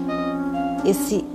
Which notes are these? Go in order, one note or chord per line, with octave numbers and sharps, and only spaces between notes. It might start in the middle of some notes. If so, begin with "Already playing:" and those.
Already playing: C#4
D#5
F5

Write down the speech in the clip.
esse